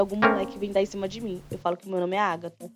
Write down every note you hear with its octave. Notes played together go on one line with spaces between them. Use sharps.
A#3 C4 C#4 A#4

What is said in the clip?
algum moleque vem dar em cima de mim. Eu falo que meu nome é Agatha.